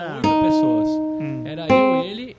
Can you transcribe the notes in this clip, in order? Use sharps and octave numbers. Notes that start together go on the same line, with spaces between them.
D#4
C4